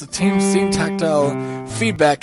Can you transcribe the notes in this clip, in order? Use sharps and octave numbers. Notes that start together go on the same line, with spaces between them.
G3
C3
A2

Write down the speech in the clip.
the same, same tactile feedback,